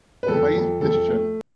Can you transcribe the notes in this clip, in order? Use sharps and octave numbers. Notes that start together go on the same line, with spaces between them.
B4
F2 A4
F2
F2 A4
A3